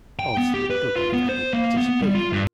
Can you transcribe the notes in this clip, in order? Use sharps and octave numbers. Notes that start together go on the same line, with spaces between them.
G5
B3
G4
B4
F4
B3
C5
A#3
B3
G3
F4
G2